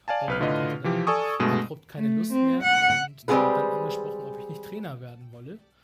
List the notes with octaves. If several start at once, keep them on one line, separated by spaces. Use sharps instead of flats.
D5 F5 G#5 A5
B1 B4 F6
A2 D3 F4 B4 D#5
E3 F3 G4
A4 D5 G#5 C#6 D#6
G2 B2 G#3 A3
A3
C4
F#5
G3 G#3 C4 F4 G#4 B4